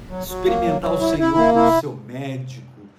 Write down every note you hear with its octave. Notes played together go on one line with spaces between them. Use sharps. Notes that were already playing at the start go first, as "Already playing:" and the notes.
F#3
F#3
A#3
F#3
F#3
E4
E4
A#3
E4